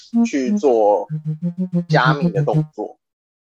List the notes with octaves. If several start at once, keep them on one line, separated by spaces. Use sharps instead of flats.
A#3
G#3
D#3
D#3
F3
F#3
F3
D#3
D#3
F3
D3
D#3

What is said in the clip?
去做加密的动作，